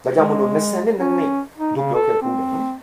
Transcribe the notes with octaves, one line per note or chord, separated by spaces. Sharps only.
G#3
C#4
D#4
C#3
A4
C4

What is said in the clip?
ဒါကြောင့်မလို့22 နှစ်ဒုပြောခဲ့ဖူးတယ်နော်